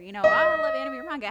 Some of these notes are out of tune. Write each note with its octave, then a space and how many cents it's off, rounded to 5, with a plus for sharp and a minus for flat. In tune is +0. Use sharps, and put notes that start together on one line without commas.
D#5 +30